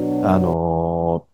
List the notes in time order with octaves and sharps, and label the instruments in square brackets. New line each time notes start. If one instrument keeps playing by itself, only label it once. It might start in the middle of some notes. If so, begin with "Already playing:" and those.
Already playing: [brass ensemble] B2 F#3 D4